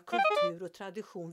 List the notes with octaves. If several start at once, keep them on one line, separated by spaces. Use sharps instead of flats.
F4
G5
D#5
G#4
D5